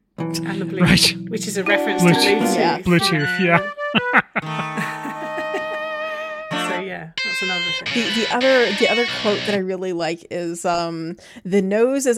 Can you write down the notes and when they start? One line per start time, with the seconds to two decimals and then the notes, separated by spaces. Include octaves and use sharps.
0.18 B1 E3
1.66 D4 E4 F#4 D5
2.12 C4 A#4
2.41 A#3 B3 F4
2.99 G4
3.18 F#6
3.53 D5
3.78 D5
3.97 B4
4.42 D#3 A3
5.17 D#5
6.51 F3 A3 D4
7.18 C5
7.87 A2 C#3
8.06 F3 B4
8.41 D4 D#4
8.81 F#4
9.09 B1